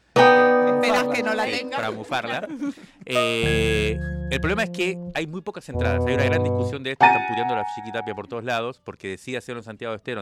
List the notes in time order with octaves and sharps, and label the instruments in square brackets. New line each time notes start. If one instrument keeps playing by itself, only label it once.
[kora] B3 D#4 [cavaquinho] D5 G5
[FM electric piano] D#5
[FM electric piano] D2 G#6 [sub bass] F3
[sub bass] F2 [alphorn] B2
[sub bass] G2
[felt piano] F#5 G#5 A#5 A6 D#7